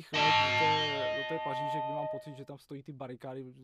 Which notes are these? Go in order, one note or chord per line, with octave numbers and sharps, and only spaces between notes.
D#5 A5